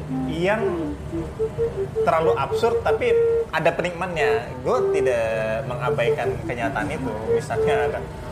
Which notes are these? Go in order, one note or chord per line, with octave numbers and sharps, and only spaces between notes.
C4
G4
F4
E4
D4
E4
A4
A#4
G4
A4
A#4
A4
A#4
A4
A#4
A4
G4
A4
A4
G4
E4
D4
D4
C4
A#4
A4